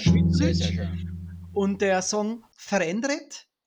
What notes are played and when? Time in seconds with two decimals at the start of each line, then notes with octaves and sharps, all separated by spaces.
0.06 F2 E3 F#3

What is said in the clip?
Sehr, Schweizerdeutsch. sehr schön. Und der Song Verändert,